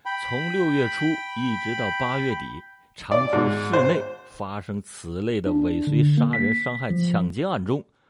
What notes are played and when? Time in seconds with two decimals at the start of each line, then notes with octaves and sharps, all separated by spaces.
0.06 G5 B5
3.11 D5
3.33 G#2
3.73 C5
5.46 D4
5.87 D3
6.18 A#3
6.33 B6
6.90 F3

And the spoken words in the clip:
从六月初一直到八月底，长春市内发生此类的尾随杀人、伤害、抢劫案中，